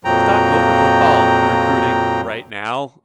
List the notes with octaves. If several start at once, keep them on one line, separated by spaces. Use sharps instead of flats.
F2 A#2 F3 F#3 G5 A#5